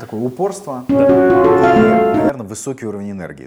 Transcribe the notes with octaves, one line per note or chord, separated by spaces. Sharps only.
C#4
F#4
F4
A4
F5
A3
D#4